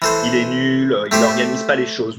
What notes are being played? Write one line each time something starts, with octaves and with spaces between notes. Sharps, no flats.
E3 A4 C5
A3 G4 C5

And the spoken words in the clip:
il est nul, il n'organise pas les choses.